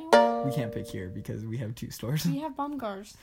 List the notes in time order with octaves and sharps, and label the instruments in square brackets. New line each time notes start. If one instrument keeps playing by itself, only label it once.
[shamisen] A#3 D5